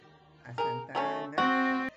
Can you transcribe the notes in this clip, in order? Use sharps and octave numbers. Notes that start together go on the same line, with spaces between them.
G#4 A#4
F#3 A3 C#4
C4 F#4